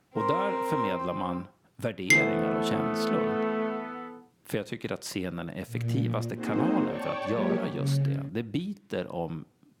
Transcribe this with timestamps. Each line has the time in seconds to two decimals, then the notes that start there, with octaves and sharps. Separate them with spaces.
0.15 C4 A#4 C6
2.10 E3 A3 B3 A4 C5 C7
5.66 A#2
6.35 A#3 C4 D#4 F#4 G#4 C5
6.86 C#5 D5 G5 A5 C#6
7.26 F3 F#3 G#3 A#3 G4 C#5
7.70 C#3